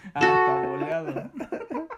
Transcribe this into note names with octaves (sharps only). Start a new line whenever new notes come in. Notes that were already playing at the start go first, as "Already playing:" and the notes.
F#4 A4